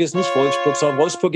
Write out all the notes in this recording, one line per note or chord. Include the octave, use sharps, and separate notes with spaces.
F4 C#5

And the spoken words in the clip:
ist nicht Wolfsburg, sondern Wolfsburg